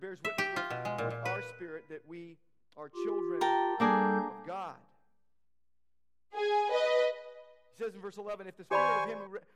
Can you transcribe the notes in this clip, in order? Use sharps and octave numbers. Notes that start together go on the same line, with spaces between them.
E5
G4
F4
B2
G#3
A#2
A#2
B4
F4 G4
A#4 G5 A5
G3 A#3 D4 G#4 A4 G6
G#4 G#5
B4 D#5
G4 C5 D5 G#5 B5 C#6